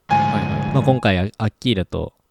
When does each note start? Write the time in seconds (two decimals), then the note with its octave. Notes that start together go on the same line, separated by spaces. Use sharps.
0.11 D2 G#2 G#5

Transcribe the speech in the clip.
はいはい。まあ、今回アアッキーラと